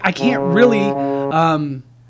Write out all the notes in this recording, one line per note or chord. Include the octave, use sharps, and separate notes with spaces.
C#3
C#3